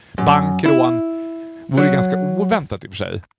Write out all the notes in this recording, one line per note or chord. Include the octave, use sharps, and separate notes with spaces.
F#2
E4
F#3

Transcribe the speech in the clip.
Bankrån vore ganska oväntat i och för sig.